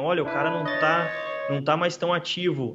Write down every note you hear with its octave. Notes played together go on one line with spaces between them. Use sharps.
D4 E4 B4
C#5 D#5 A6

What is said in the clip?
Olha, o cara não está não tá mais tão ativo.